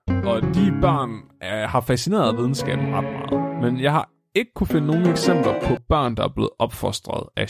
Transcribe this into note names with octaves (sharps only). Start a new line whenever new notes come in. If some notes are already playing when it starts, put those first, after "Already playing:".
F#2 C4
G3
F1 C#3 E3 F#3
G#2 C#3
C#3 C#4
A#3 B4
C#3 A3 B4
E3 C#4 G#4 C#5
B2
A3
A#2 E3 F#3 G3 A#3 C4
B3 C4 D4 F4 A#4
D2 D#3 E4 C5 D5 F#5
D2 F4 C#5 D#5 G5 A5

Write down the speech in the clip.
og de børn øh, har fascineret videnskaben ret meget. Men jeg har ikke kunne finde nogen eksempler på børn, der er blevet opfostret af